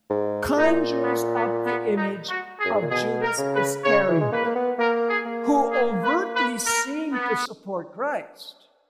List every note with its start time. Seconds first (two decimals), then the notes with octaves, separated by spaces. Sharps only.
0.10 G#2
0.56 A#2 D#4
1.04 B3
1.35 B3
1.66 B3
1.98 D#4
2.29 F#4
2.59 G#4
2.65 F#2
2.74 G#2
2.82 A#2
2.90 B2 G#4
3.22 A#4
3.38 C#3
3.54 B4
3.84 C#3 C#5
4.08 E3
4.20 G#3
4.32 A#3 B4
4.45 A#3
4.55 B3
4.78 A#3 A#4
5.10 G#4
5.25 A#3
5.72 G#4
6.03 B4
6.35 B4
6.67 A#4
7.13 B3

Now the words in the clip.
conjures up the image of Judas Iscariot, who overtly seemed to support Christ,